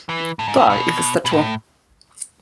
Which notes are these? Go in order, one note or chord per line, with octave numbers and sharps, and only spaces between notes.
E3
A2
G#2
A2
B2
B2
A2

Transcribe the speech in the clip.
Tak. i wystarczyło.